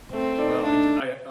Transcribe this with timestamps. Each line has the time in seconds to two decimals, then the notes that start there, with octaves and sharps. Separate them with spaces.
0.13 A3 C4
0.38 D#4 A4 D5
0.63 A3 D4